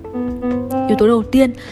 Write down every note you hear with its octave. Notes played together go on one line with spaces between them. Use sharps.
B3
B3
C4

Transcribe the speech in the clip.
Yếu tố đầu tiên,